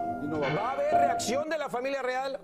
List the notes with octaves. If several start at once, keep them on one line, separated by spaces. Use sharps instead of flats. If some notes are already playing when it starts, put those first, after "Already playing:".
Already playing: F5
F5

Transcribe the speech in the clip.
va, a haber. reacción de la familia real?